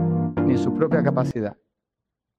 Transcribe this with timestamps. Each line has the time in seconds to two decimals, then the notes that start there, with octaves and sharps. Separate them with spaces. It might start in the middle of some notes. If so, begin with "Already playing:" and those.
Already playing: G2 E3 A#3 D4 F4
0.37 G2 E3 A#3 D4 F4
0.91 C#3 F3 A#3 C#4 E4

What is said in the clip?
ni en su propia capacidad